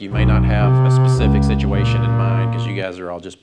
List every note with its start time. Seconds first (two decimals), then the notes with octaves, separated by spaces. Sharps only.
0.12 B1
0.59 C3
1.18 C#2
1.74 A#2